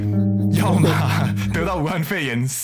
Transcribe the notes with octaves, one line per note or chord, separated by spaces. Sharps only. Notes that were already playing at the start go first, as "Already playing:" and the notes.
Already playing: G#2
G3
G#2
D#3
G#2
G3
C2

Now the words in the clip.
要么得到武汉肺炎